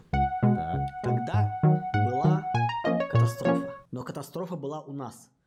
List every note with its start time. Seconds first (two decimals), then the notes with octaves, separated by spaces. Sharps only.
0.13 C#2 F#5
0.43 B2 G#3
0.74 C#2
1.03 B2 G#3
1.34 G#2
1.63 D#3 F#3
1.94 G#2 F#5
2.24 D#3 F#3
2.54 A#2 G#5
2.69 A#5
2.84 F3 A#3 C#4 D#5
3.00 C#5
3.14 A#2 C#5
3.45 F3 A#3 C#4 C#5